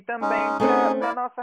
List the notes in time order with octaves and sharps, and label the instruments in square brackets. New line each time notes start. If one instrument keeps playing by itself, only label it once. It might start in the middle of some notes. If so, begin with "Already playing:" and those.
[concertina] G#3 C#4 D#4
[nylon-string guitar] A3 C4 C#4 [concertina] D#4 G#4
[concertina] E4 D5